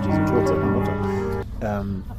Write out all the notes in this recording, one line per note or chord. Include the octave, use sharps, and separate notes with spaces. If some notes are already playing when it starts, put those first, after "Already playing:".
Already playing: G2 C#4
D#3
G3
C#4
G2
G#4
G3
A#3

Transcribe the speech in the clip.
diesen Tod seiner Mutter, ähm,